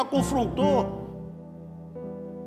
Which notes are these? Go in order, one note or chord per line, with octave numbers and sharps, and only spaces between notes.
C2 A#2 F3
C2 A#2 G3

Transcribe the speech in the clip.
a confrontou.